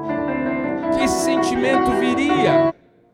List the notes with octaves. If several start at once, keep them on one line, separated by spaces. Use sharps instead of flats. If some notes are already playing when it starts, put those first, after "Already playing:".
Already playing: D2 E4
D4
D2
C4
E3
C4
C2 D4
E4
C2
F#4
E3
E4
C2 F#4
G4
C2
F#4
E3
G4
E2
F#4
D3
E4